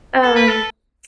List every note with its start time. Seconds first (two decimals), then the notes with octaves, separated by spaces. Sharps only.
0.22 A4
0.35 B4
0.48 A4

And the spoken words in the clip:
Um,